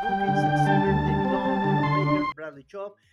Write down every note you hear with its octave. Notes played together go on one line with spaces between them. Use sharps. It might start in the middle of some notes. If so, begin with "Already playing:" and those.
Already playing: G5
G3
D3
D3
G3 A5
D2
G3
C4
G3
D3
D3 C6
D4